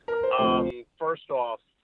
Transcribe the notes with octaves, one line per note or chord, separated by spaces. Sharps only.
A#4
C5
D2 C3 F3 A3 C5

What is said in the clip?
um, first off,